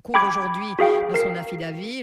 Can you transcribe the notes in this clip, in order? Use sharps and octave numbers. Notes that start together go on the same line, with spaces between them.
G5 B5 D6 G#6 D7
F#4 G#4 F5 G5
A#4 C7